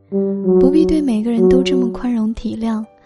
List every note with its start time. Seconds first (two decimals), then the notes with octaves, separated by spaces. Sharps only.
0.13 G3
0.45 F#3
1.38 F#3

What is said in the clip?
不必对每个人都这么宽容体谅，